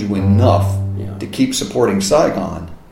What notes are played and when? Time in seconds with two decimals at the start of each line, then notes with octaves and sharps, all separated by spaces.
0.17 G2